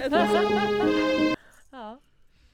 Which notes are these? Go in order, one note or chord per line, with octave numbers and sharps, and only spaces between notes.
G#3 G#4
G#3
D#4 C5
D#4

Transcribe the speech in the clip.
Eller så. ja.